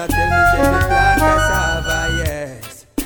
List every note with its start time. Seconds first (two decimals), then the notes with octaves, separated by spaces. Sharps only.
0.12 G#5
0.31 F5
0.57 C#4
0.72 F#4
0.90 G5
1.20 D#4
1.38 F#6
1.84 F#6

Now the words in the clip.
I tell me say fi plant cassava, yes.